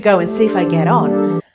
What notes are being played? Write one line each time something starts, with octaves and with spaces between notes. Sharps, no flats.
A3 G4
D4 A4 C5
E3
G3 A#3 D4 A4
E3